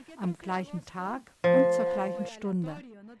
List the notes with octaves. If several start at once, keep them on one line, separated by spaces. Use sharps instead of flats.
F3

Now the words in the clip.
Am gleichen Tag und zur gleichen Stunde.